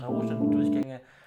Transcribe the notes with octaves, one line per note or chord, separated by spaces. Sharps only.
A#2 A3 E4 G4
G2 D3 A3 E4